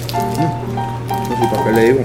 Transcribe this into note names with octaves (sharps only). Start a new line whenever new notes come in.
A#2 G3 F5 A5
F5 A5
A#2 G3
G5 A#5
A#2 G3 G5 A#5
A5
G5 A#5
C#3 E3 G3 G5 A#5
G5 A#5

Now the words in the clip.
Pues sí, ¿para qué le digo?